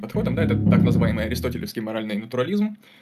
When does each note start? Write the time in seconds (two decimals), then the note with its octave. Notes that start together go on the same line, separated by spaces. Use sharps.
0.14 A#1
0.38 C#2 G#2
0.66 G#1 D2 G#2 F3
1.07 E2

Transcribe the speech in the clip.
подходом, да, это так называемый аристотелевский моральный натурализм,